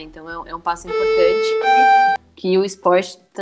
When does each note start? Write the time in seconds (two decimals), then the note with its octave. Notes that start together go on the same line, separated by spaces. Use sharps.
0.89 A4
1.63 G5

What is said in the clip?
Então é, é um passo importante que o esporte